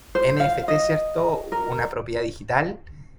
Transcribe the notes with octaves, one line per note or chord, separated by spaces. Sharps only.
C5
F5
D#5
A#4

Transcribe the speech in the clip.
NFT, ¿cierto? Una propiedad digital